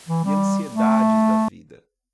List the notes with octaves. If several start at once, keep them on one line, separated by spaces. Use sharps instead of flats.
E3
G3
A3